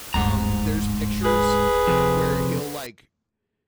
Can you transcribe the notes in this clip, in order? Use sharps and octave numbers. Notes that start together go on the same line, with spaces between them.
D1 G1 G#2 A#5
G#4 B4
F2 C3